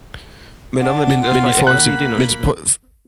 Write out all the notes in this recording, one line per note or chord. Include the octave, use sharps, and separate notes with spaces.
D4 F#5
F4 F5
A#3 B5 F#6